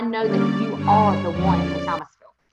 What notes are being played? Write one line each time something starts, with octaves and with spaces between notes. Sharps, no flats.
D3 G3 A#3 C#4 D5
G2 D3 G3 D4 C#5
E2 D3 F3 C#4 D5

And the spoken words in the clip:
know that you are the one in Thomasville.